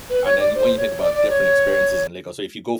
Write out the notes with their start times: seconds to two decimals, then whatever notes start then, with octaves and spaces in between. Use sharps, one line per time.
0.10 B4
0.24 C#5
0.39 D5
0.55 C5
0.77 C#5
1.00 D5
1.14 D5
1.29 C#5